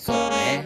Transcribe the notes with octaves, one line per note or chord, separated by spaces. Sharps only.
A#3 C#4
C#4